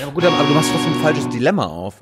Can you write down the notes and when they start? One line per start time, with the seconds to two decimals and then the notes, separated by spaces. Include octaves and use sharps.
0.20 B2 D3 B3 D4 F4 F#4 A#4 C#5